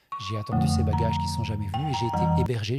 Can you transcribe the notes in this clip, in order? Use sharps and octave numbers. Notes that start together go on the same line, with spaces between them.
C#6
F2 D3 F3 A3
A#5
G5
A#5
F2 E3 G3 A#5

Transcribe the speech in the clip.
j'ai attendu ces bagages qui sont jamais venus et j'ai été hébergé.